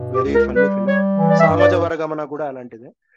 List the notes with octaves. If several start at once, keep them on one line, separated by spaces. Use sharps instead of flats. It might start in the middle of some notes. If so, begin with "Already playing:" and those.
Already playing: G2 B2
G4
C#2
A#4
G3 B4
G3 C#5
E3
D5
E5
G2
D5